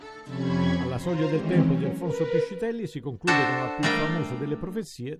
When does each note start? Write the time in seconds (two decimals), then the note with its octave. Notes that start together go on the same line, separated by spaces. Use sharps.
0.25 F2 C3 C#4 B5 C#6 G#6
0.96 F4 C5 A#5 C6
1.29 D#3 E3 G#3 C4 C#4 G4
1.64 F#3 C#4
1.96 A#4 B4
3.27 D4 F#4 A4 C5
3.83 G3 A3 D4 A#4 F5 G5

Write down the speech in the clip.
Alla soglia del tempo di Alfonso Piscitelli si conclude con la più famosa delle profezie